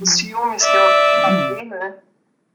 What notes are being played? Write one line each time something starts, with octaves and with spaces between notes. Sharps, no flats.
D5 E5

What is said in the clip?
os filmes que eu falei, né?